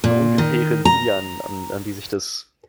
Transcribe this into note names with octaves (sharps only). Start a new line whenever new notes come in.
A#2
D#3
A#5